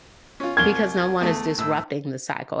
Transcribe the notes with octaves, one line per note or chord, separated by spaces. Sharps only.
C#4 F4
C2 F6 G#6 G7
E2 A3
A2 E6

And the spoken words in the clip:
Because no one is disrupting the cycle.